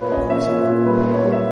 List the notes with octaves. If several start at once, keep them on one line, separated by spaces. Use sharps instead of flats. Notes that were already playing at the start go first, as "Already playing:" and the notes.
Already playing: A#2 A#3 B4 C#5
C#4 D#5
C#4 E5
A#2
A#2
G3 B4
B3
C#5
G3
E5